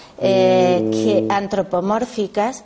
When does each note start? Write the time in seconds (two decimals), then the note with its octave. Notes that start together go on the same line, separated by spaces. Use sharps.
0.22 B2
0.75 A2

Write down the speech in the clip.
eh, que antropomórficas.